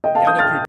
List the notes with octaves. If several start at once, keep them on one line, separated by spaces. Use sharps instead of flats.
D#5 G5
F5 A5
D#6 G6
F6 A6